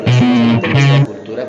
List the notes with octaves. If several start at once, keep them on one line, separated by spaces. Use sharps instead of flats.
B2
B2
A#2
C#3